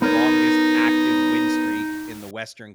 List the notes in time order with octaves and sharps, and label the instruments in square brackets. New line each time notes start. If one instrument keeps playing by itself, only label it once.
[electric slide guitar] B3 A#4 C#5 [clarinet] D#4